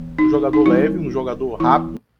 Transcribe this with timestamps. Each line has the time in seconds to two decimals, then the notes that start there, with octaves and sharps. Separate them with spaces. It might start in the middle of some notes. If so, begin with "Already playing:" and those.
Already playing: E3 B3
0.19 D#4
0.53 D#4
0.65 E3 G3 C4 E4
1.60 E3 B3 E4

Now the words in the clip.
um jogador leve, um jogador rápido,